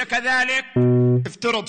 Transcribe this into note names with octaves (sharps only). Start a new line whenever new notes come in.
B2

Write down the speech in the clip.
كذلك؟ افترض